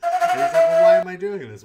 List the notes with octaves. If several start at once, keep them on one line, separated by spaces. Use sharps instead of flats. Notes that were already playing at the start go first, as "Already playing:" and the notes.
F5
F#5
F5
F#5
F5
E5
E5